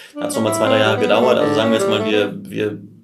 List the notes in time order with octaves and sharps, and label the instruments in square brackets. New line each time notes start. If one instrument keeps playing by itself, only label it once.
[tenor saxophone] D4
C#4
E4
C4
G3
B3
A3
D3
C#4
G3
A3
B3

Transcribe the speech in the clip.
Da hat es nochmal zwei, drei Jahre gedauert. Also sagen wir jetzt mal, wir, wir